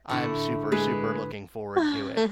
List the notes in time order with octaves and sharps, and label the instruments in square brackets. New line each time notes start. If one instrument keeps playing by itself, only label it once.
[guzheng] A2 D3 E4
[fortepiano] G#3 [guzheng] B4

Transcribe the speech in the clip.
I'm super, super looking forward to it.